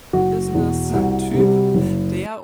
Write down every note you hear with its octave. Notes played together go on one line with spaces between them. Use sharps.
F#1 F#4
E2 B2
C2
C3 G3
F#1